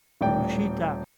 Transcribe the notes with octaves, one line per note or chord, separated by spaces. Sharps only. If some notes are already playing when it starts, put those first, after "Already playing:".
D#1 A2 D5 G5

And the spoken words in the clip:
dell'uscita